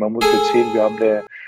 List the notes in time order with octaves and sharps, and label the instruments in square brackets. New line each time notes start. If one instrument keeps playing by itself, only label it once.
[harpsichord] G#4 A4 G#5